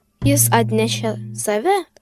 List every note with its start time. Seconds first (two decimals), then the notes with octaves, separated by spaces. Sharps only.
0.22 A#2 G#3